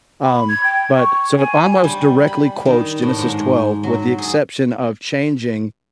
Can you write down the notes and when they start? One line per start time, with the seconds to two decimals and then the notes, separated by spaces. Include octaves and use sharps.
0.24 B5
0.49 G#6
0.64 G5
0.97 C#6
1.38 G#5
1.84 G3
2.27 B5
2.65 D#3
3.02 A2
3.18 G#2
3.83 F#3
4.18 G#4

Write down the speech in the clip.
Um, but so it almost directly quotes Genesis 12 with the exception of changing